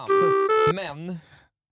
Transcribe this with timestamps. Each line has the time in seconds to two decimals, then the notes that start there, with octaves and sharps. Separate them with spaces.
0.09 G4
0.49 A4